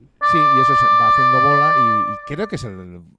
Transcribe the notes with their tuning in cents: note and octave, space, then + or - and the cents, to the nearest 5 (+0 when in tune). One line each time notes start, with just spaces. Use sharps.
D5 +10